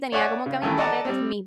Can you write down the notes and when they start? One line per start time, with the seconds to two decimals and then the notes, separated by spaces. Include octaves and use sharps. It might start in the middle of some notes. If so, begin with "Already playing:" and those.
0.12 C#5 D5 E5 F#5 G#5 C#6
0.46 C#3
0.62 G2 D#3 E3 A3
0.77 A4 D5 D#5 F#5 A5 A#5
1.05 G3 C4